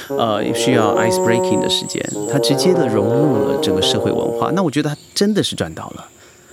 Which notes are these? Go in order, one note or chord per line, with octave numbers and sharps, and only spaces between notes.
C#3
G#2
A#2
A#2
G#2
A#2
F#3
G#2
A#2
A#2
C3
C#3
C3
C3
A#2
A#2
C3
C#3
C#3
D#3
D#3
C3
A#2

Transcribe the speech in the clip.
呃需要 ice breaking 的时间，他直接的融入了整个社会文化，那我觉得他真的是赚到了。